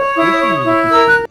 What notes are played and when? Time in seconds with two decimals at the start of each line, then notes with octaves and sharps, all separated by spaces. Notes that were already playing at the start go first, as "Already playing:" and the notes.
Already playing: C#5
0.16 E4 D#6
0.41 C#5
0.65 E4
0.90 A#4 E6
1.07 F#6